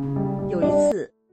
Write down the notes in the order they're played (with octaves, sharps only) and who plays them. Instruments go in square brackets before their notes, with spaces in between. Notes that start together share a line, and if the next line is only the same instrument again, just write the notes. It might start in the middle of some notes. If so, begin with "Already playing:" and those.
Already playing: [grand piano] C#3
G3
G3
[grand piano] G3 [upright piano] D4